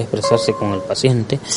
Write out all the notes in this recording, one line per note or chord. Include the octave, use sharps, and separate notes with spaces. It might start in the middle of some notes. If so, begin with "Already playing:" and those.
C#5 C6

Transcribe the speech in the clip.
expresarse con el paciente